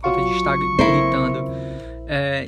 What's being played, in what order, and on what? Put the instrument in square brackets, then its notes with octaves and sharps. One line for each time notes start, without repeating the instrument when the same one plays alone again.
[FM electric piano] F#3 F4 [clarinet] C#6
[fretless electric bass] C#3 A#3 C4 [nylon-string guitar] E4 A#4 C5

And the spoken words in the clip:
conta de estar gritando. É,